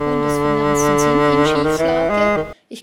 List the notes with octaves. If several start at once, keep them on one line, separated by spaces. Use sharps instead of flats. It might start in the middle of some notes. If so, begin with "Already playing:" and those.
Already playing: D3
D#3
D3
D#3
E3
G#3
D#3